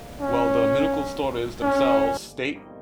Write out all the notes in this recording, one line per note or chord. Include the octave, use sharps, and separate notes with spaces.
C#4
C#4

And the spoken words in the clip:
while the miracle stories themselves state